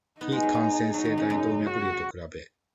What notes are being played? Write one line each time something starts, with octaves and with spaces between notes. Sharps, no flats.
B3 D#4
G#3
F#3
G#3
F#3 D#4
D#3
C#3
F#2
F#4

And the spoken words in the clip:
非感染性大動脈瘤と比べ、